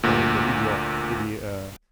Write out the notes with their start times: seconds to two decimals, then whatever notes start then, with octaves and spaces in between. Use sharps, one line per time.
0.03 D2 A#2